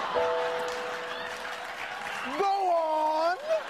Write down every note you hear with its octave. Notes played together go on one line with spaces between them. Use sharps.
B4 E5 A5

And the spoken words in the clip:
on!